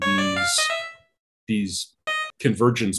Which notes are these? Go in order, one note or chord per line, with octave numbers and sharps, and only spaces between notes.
C#5
D5
F5
D#5
E5
D#5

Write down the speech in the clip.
these, these convergence